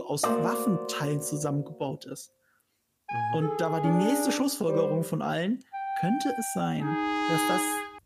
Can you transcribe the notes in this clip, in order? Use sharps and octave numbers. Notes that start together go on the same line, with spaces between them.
A3 A#3 F#4 C5 D5
G#5
G#4 A4
D4
G3 C5
G5
D#4 G#4